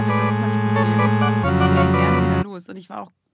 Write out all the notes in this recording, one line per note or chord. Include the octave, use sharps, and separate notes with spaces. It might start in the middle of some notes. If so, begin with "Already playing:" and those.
Already playing: A2 G#3
B4 D5
A4 C#5
B4 D5
D5 F#5
F2 C#3 F#3 C#5 F5
D5 F#5
C#5 F5
B4 D5